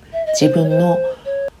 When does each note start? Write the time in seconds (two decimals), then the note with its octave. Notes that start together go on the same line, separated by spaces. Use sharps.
0.13 E5
0.26 D#5
0.41 C5
0.63 C#5
0.69 C5
1.25 C#5